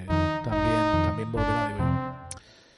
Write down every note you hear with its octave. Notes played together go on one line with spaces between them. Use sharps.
F2 D#3 D#4
F1 D#4
F2 D#3
G1 D4
F2 C3 C4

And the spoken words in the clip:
también, también volverá, digo yo.